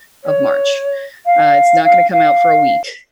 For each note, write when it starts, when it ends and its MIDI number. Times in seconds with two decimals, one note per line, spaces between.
0.24 1.00 73
1.26 1.80 77
1.84 2.07 77
2.12 2.76 77